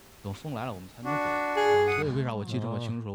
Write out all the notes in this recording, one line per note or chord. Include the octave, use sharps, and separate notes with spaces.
D4 F#4
G#4
F#5 D#6